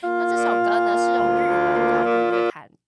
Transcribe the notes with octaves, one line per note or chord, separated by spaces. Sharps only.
A#3 F4
A#2
A#2
A#3
D2
D2
A#3
A#2
A#2